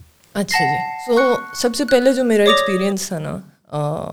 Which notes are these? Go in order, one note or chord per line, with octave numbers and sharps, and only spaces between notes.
F#5 A5 A#6 C7
C#6 F#6 C#7
F#6
C#5 D5 D6 D#6 A#6 F7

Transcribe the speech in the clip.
اچھا جی سو سب سے پہلے جو میرا ایکسپیرئنس تھا نا